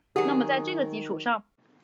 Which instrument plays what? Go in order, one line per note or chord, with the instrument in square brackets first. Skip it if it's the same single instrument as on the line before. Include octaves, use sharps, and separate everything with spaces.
[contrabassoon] D#3 [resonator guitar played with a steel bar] F#3 G#4 [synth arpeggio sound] G4 F#5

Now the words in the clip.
那么在这个基础上，